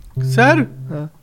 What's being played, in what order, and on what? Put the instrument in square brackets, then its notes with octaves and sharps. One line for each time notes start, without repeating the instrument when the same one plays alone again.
[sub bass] C3